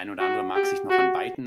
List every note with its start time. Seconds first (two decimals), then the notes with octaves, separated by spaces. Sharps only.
0.20 F#4
0.55 G4
0.90 F#4